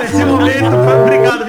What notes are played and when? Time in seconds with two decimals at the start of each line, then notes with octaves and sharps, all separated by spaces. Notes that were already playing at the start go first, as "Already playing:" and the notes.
0.12 G2
0.24 F#2
0.36 G2
0.59 A2
0.72 B2
0.84 C3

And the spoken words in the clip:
né? esse momento foi um obrigado,